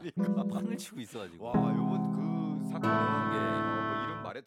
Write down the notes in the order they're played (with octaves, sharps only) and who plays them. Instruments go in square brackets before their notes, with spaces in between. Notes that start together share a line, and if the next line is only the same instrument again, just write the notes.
[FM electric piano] F3 G3 G#3 F4 B4 D5
[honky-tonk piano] C3 F#5 [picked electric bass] E3 G#3
[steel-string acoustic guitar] D2 A2 E4 [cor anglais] A3